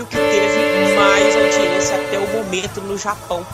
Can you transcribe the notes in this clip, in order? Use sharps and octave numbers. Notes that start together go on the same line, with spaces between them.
D4 A4 C5 C#5